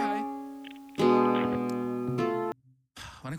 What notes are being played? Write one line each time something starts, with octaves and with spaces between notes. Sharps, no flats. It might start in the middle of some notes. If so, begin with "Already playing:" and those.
Already playing: C#4 G#4 D5
B2 G#3 D4
A3 F4 A4